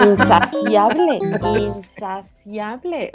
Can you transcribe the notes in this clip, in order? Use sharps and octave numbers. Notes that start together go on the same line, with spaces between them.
G#1 G#2 G3 D#4 C#5 F6
D#4 C#5
G#5
E3 G3 G4
A#1 A2 F4 C5 F5 A5